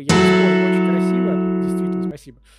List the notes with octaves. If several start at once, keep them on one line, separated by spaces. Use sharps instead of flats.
F#3 E4 A4